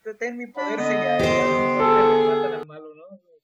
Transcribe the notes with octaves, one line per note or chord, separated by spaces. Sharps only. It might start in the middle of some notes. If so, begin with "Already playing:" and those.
D4 B5
D3 B3 D#5
G4 C5
G#4 A4